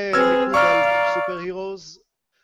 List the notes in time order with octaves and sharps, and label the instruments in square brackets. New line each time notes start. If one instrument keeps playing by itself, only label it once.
[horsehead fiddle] C4 G#4 [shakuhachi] B4 [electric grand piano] E6 F6 G#6
[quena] D5 [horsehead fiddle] F5 [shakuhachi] A#5 [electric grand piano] C#6 F6